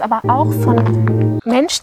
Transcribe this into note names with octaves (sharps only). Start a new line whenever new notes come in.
A2 D#4 G4
A2
A#4
A2 F4 A4
A2
A2 D#4 G4